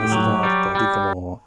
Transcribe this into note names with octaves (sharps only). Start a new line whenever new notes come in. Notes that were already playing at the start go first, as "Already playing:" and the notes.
Already playing: A2 G4
F#3
G3
G3